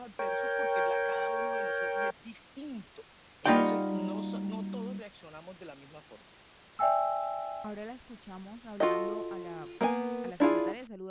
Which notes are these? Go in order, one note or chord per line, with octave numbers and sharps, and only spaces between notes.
A#4 C#5 G5
G3 A#3 D#4 F4 F#4 G5
D5 E5 G5 G#5 E6
F4 F#4 A4 D#5
A#3 B3 C5 G#5
D4 E4 F4 G#4